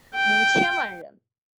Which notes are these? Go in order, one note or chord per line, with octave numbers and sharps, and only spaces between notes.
G5